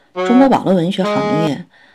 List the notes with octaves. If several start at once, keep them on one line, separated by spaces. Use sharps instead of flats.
F#3
G#3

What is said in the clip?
中国网络文学行业，